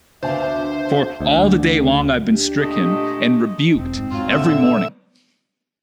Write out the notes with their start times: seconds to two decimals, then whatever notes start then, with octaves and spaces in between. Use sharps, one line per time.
0.23 D2 B3 D4 C5 E5 F5 A5
1.20 D2
2.27 D4 G4
2.60 A#2 G#3 A3 D#5
3.75 E1 C4
3.97 G#2
4.11 G#2 F#3 F4
4.31 A#2 D3 E5